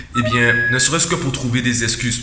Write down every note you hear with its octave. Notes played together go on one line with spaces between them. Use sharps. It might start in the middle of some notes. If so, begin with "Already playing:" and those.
E6
D#5
D#6
G#6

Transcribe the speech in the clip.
Eh bien, ne serait-ce que pour trouver des excuses.